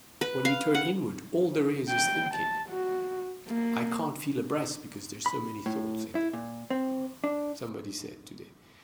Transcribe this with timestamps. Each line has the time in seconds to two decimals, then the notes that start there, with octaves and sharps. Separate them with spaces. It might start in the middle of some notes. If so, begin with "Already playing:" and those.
0.21 B4
0.45 F5
0.75 F#5
1.90 G5
2.35 A5
2.70 F#4
3.49 A#3
5.26 B5
5.66 A2
6.15 E4
6.33 A#2
6.70 C4
7.24 D4